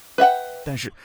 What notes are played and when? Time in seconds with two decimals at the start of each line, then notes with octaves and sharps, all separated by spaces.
0.18 B4 E5 F#5 G5